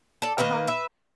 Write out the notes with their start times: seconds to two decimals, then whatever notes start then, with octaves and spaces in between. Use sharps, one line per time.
0.22 A4 D5
0.38 D#3 A#3 B4 D#5
0.67 B4 E5